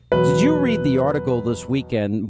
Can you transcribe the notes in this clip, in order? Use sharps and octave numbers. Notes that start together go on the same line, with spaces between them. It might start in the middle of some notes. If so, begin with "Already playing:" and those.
E2 B2 F#3 B4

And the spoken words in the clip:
Did you read the article this weekend?